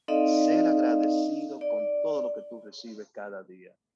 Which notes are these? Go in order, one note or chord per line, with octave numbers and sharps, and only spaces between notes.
C4 D#4 A4 D5 D#5 F5
D5